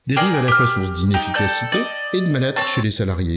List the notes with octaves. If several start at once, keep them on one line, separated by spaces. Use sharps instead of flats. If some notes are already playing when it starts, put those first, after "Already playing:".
G#4 A#4 D5 G5
G4 F6
D#4 G4
A4 D5 G6
D5 D#5
C4 C#5 A5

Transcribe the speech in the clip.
Dérive à la fois source d'inefficacité et de mal-être chez les salariés.